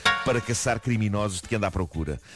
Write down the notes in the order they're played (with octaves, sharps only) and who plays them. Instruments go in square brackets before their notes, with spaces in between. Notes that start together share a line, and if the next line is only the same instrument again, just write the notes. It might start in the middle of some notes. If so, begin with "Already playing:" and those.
[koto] A#4 C#5 F5 F#5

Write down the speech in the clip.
para caçar criminosos de que anda à procura.